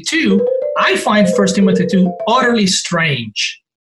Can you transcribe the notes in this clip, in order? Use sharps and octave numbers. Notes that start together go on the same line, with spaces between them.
A#4
B4
C5
D5
D#5
E5
D#5
C5
B4
A4
A#4
B4
C5
F5
E5
D#5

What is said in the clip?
2 i find first timothy 2 utterly strange